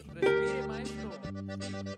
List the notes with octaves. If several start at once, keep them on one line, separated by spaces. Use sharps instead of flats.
G4 A#4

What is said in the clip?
Respire, maestro.